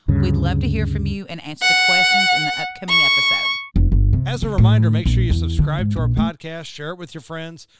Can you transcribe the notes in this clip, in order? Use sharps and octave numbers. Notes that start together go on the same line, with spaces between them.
D2 G2 C#3
F#5
C#6
F1
G1
C3
C#3
A2
A#1
E2
D3
G#2
A#1
A3